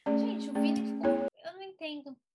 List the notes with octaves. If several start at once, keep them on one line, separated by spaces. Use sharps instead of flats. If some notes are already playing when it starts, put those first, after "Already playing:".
A3 C#4 G#4 D5
A3 C#4 G#4 D5
B3 E4 G#4 C#5